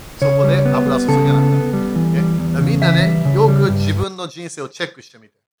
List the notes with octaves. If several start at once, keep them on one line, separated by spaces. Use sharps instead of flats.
C#3 C#5
G3
B3
G3
C#3 A4
B3
B3
G3
E3
G3
E2
C#3
E3 E5
G3
C#3
G3
G2